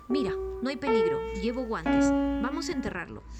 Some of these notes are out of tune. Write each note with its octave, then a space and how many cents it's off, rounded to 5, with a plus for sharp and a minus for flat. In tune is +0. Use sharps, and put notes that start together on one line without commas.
G4 -45
A4 +35
C#4 +15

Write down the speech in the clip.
Mira, no hay peligro. Llevo guantes. Vamos a enterrarlo.